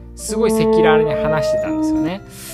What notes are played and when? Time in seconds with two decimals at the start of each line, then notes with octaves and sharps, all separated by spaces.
0.29 A3
1.06 D#5
1.66 D#4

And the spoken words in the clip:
すごい赤裸々に話してたんですよね。